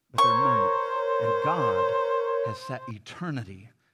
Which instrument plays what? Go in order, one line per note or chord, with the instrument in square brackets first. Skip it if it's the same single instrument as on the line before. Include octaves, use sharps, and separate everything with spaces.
[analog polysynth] A#4 C#5 [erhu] C5 [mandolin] C#6